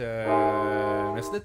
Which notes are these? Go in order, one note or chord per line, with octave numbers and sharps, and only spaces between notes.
D#4 G4 A#4 E5 G#5 C6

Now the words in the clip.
euh, merci d'être